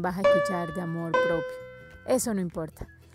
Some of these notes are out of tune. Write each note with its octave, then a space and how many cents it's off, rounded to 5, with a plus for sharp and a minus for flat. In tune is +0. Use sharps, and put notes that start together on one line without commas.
D5 -35
C5 -45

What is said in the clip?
vas a escuchar de amor propio. Eso no importa.